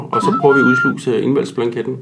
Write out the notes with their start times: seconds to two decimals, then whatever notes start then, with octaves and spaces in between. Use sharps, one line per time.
0.13 E6
0.23 B5
0.32 E6
0.41 F5
0.50 F6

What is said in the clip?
Og så prøver vi at udsluse indvalgsblanketten,